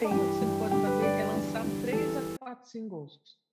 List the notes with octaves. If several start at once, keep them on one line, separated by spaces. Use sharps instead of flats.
G2 E3 G3 G4
G2 E3 G3
G2 D3 G3 G4
B4
G2 D3 G3 D5
E2 D3 G3
E2 D3 G3
E2 E3 G3 A4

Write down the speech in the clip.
forma que você pode fazer é lançar três a quatro singles.